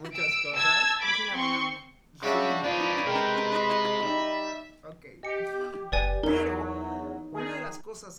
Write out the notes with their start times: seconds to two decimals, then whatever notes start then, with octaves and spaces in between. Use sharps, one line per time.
0.14 E6 D7
0.55 A5 E6 G#6
1.03 B5 D6 G#6
1.35 C4 C6 C#6
2.23 C#3 D4 F#4 D5 E5 G5
2.64 F2 F3 C#4 D#4 E4 B4 D5
3.06 C3 G#3 A#4 G5
3.51 D#5 B5
4.03 G3 D#4 E5
5.23 G4 D#5 C#7
5.92 F#1 B4 D5 G#5
6.23 E2 F#3 D#4 A#4
7.32 D#3 G#4